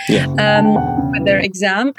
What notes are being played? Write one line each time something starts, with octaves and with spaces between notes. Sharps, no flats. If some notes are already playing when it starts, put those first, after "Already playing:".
Already playing: G5
F#1
F#1
G5
D3 A5
G5
E1 F#5
G5
C#3
E3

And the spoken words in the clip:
Yeah. Um, with their exam.